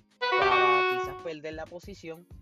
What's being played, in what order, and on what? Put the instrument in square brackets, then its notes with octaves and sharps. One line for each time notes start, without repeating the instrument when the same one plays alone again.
[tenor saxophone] B4
F#4
G4
F#4